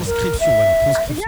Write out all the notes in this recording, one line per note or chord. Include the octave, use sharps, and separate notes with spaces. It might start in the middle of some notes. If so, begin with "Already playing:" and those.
A#4
E5